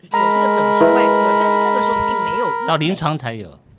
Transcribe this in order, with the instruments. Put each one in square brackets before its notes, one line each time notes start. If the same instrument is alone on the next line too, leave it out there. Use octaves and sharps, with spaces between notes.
[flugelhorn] G#3 [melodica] A#4 [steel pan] A#5 [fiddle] B5
[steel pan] E4 B4